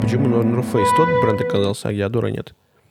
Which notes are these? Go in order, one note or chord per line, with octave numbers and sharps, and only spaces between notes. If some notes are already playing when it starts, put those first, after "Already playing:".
Already playing: A2 G3 B3
B4
C3 E3 B3